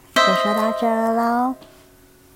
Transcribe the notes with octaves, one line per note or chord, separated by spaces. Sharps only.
C5 D#5 E5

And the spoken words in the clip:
就说到这喽，